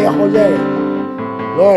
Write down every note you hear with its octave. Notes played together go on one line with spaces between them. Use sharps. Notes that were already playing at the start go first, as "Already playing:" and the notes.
Already playing: D3 C4
D3
G3
C4
D3
C4
A2
A2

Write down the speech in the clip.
היא חוזרת? לא